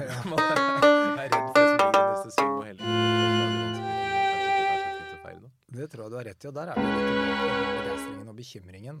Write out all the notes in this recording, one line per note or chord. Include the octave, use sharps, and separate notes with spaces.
D#4
C#4
D4
C3
D4
G3
G3
C#3
A2 F4 F#6
G4 G5
C#2 C#4 B4